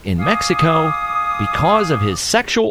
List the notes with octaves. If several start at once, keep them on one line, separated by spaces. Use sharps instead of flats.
F5 G#5 D6 D#6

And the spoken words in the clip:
in Mexico because of his sexual